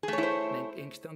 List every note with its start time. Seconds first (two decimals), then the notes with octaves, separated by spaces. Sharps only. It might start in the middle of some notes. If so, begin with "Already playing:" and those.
0.03 G#4
0.08 A3
0.13 C#5
0.18 E4
0.23 C5